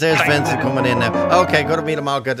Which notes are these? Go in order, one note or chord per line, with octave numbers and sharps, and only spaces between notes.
G#1 G#5
F#5
G#2 F5
F#5
G#1 G#5
C#4
F#2 B5
B5
F3
C#6
F#2 D5
C#5
F#2 D5
F5
D3 F#5
A3